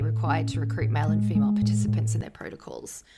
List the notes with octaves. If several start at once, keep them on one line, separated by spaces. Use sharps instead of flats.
A2
C#4
A2
A2
G#3
G#3
A2
A2